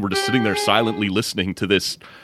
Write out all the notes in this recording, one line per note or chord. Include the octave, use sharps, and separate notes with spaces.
G4
G#4